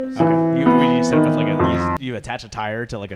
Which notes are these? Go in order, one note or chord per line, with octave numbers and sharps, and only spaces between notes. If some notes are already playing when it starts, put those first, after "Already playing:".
Already playing: C4
E3
B3
D#3
F2